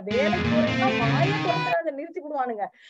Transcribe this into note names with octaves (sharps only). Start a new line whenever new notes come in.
G#3
E2
A#2
C4
A3
C#3
D#3
B4